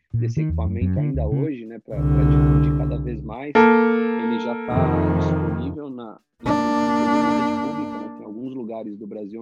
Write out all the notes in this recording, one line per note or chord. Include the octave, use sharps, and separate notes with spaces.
A#2
D#3
E2
F#2
F#2
D3
D2
C#3
C2 D3
A#3 A4
F2 C3 D#3
A#3 D4